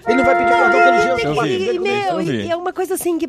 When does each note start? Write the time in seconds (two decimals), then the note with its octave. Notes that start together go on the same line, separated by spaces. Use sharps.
0.06 F4 A4 A#4 F5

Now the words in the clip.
Ele não vai pedir perdão pelos erros e, meu, e é uma coisa assim que